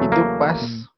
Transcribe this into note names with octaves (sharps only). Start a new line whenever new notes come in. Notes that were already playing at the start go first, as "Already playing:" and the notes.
Already playing: E2 C#3 F#3 A3
A#3